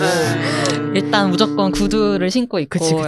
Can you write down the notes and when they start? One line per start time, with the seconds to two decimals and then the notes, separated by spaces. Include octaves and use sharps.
0.23 A#2 D3